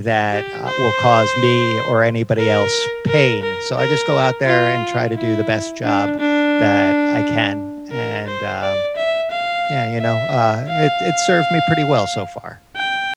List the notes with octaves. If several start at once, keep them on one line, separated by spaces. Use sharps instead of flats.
G4
C5
A#4
A#4
A#4
A#4
F4
E4
D4
D4
A#4
C5
D5
E5
F5
E5
F5
G5